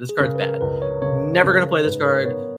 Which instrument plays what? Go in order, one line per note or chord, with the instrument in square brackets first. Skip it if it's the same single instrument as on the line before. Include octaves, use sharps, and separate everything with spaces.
[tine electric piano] G#4
[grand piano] C#3 [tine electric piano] A#4
[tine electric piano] B4
A#4
[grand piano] C#2 [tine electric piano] B4
[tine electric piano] C#5
[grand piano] C#3 [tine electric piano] C#5
[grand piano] C#3
[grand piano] G#2 [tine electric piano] B4
[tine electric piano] A#4
[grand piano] B3 [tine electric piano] C#5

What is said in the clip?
This card's bad. Never gonna play this card.